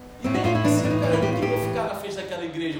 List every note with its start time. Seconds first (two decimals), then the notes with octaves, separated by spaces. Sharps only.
0.24 A2 C4
0.34 F#4
0.44 A2 F4
0.55 E4
0.64 E3 D4
0.77 D#4
0.83 A2 D4
0.90 D#4
1.04 E3
1.13 E4
1.22 A2 G4
1.32 F4
1.42 A2 G4
1.62 E3